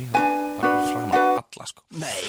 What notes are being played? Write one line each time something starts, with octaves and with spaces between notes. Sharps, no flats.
D4 F#4 B4 G#5
D4 F#4 B4
D4 F#4 B4 F#5